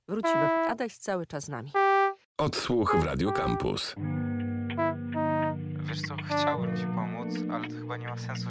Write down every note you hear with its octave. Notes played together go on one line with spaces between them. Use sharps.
E4
G4
G#4
G4
E4
D#4
D4